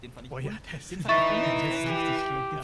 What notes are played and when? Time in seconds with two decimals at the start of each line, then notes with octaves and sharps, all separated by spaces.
1.09 D#4 E4 B4 E5 C#6 A6
1.89 G4